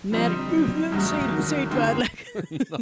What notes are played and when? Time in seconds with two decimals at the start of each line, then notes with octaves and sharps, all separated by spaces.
0.11 D3 F3 G3 C4 D#4
0.52 F#3
0.91 E2 C#3 F#3 G3 A3
1.31 D#3
1.71 F#2 D3 D#3 G#3 C4 F4